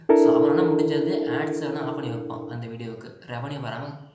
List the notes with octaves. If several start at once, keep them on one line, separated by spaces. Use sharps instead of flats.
D4 E4 A4 A#4